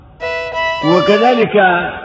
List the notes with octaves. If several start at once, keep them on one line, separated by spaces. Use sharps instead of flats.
B4 E5
E5 B5
D5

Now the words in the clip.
وكذلك